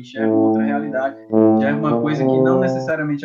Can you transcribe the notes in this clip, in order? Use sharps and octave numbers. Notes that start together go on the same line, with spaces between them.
A2
A2
A#2
C3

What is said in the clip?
enxergo uma outra realidade, enxergo uma coisa que não necessariamente